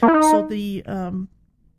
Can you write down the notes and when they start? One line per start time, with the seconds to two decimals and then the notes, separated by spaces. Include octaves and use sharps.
0.02 A#3
0.08 E4
0.14 D#4